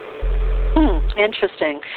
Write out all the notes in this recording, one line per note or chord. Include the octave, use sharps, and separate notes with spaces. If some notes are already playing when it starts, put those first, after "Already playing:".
F1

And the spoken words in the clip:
Interesting.